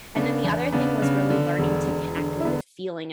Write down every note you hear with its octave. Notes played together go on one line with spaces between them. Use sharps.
C#3 B3 D4
E2
C#3 B3 D4
C#3
D3
E1
E1
D3
E4
D3 B3